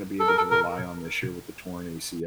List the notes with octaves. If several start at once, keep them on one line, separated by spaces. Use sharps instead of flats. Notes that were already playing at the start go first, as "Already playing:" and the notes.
A4
A#4
A4
A#4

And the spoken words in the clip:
to be able to rely on this year with the torn ACL.